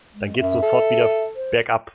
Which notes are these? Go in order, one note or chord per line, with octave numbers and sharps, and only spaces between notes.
G#3
F#2 E5
A4
C5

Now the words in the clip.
dann geht's sofort wieder bergab.